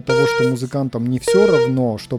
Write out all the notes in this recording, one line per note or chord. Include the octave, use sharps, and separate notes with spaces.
A#4
A#4